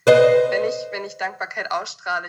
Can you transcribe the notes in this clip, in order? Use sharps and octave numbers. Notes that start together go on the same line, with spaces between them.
B4 C5 D#5